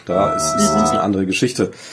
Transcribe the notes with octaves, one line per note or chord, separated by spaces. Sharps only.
D#2 E5
D#2
D#2
B3